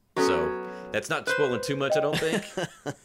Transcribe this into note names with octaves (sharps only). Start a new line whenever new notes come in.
F#3 B3 C#4 F#4 A4
B4 C5
D#5 G5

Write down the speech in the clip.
So, that's not spoiling too much I don't think.